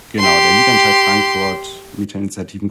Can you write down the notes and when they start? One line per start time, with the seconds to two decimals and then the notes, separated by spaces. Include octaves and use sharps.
0.19 G4 C6